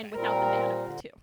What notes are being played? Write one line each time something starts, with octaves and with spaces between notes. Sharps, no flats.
A#2 G3 C4 A#4
D3